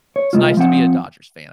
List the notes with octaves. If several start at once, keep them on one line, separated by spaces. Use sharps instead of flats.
C#5
C2 G#2 G#3 F4
F3 C4 F#5